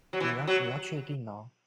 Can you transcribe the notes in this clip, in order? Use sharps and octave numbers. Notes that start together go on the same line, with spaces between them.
F#3
E3
F#3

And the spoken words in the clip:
你要你要确定哦，